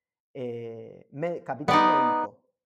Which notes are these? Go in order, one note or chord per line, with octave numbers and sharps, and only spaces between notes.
B3 D#4 D5